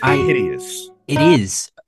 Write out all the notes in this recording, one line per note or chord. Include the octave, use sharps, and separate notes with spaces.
F#4
D#4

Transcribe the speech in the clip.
I, hideous. It is,